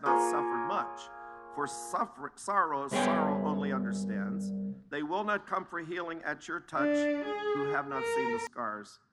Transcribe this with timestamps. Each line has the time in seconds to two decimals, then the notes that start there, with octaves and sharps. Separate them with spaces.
0.06 A#3 F4 G#4 C#5
2.91 C2 F#2 B3 G#4 C#5 G5
6.75 D4
7.25 G#4
7.92 A#4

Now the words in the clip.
not suffered much, for suffer, sorrow, sorrow only understands. They will not come for healing at your touch who have not seen the scars